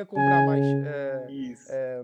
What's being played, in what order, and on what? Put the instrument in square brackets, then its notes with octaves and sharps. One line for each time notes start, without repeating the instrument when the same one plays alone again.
[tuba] C#3 [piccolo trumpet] G#5